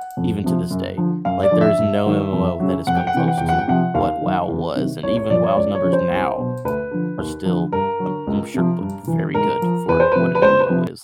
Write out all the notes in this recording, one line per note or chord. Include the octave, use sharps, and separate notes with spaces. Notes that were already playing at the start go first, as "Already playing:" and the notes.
Already playing: F#5
F2
C3 F3
F#2
D3 F3
F#2 F5
D5
D3 F3
E5
G2
D#3 F#3
F2
C#3 F#3
F2 F#5
G5
F#5
C3 E3 G5
F#5
E2 G5
F#5
G5
C3 F3 F#5
D#2 F5
D#3 F#3
E2
C3 D#3 F#3
C2 C#5
C#5
A#2 F3 D5
C#5
C#2 D5
C#5
C#3 F3
C5
C2
B2 F#3
D2 B4
D3 F3
D#2
D3 F3
G2 A#4
D3 F#3
C#2
C3 F3
G2
E3
G#2 A#4
F3
E2 B4
C5
C3 F3 B4
B4
C#2 C5
B4
C3 F3